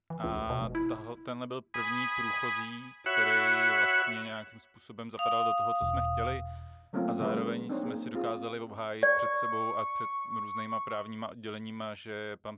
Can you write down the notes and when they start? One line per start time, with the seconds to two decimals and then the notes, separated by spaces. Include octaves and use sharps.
0.10 E3
0.24 C#2
0.37 D2
0.50 B2
0.61 F1
0.75 E4
1.74 G#5 B5 D#6
3.06 F#4 C#5 E5 F#5 B5
5.18 F5 D#6
5.82 E1
6.93 F#3 A3 A#3 C4 C#4 F4
7.20 C#3 F#3 G#3 A#3 B4
7.69 C4 D4 D#4 C5 C#5
7.83 A#3 G#4
8.14 C4 F4 G#4
9.03 D5 C#6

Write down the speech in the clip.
a tahle, tenhle byl první průchozí, který vlastně nějakým způsobem zapadal do toho, co jsme chtěli a zároveň jsme si dokázali obhájit před sebou a před různýma právníma odděleníma, že pan